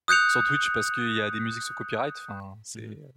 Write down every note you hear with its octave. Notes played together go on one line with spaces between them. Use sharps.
D#6 F#6 G6 C#7 F7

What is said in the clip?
sur Twitch parce qu'il y a des musiques sous copyright, enfin, c'est, Mhm.